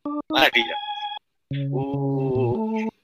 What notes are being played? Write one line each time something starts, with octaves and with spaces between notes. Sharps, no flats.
D4
D#4
G#5
C#3
C#3
A#2
A3